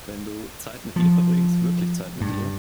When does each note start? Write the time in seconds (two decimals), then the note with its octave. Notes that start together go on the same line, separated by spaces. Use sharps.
0.96 F3
2.21 G2